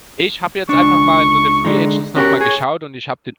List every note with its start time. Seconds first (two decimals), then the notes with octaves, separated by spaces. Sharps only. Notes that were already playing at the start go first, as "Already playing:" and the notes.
0.69 C#2 D4 C#6
1.65 D3 G#3 D#4
2.16 C#4 F#4 G4 A#4
2.41 G#4 C#5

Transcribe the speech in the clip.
Ich habe jetzt einfach mal unter den Free Agents nochmal geschaut und ich habe den